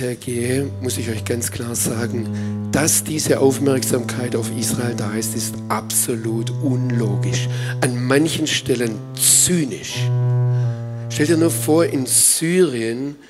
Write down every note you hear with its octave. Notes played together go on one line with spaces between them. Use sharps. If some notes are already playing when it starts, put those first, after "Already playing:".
G2
G#2
A2
B2
C3
B2
A#2